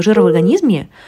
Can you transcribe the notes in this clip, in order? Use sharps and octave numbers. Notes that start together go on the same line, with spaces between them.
A#4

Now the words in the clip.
жира в организме,